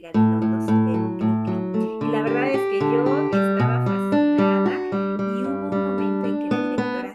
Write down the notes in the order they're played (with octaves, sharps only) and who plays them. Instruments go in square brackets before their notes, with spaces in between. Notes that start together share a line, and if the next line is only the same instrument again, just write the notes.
[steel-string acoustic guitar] A2
A2
A2
F#3
A2
F#3
A3
D3
G4
G4
D3
G4
G3
B2
G3
D4
G3
F#4
G3
G3
G2
G3
D4
D4
B3
B3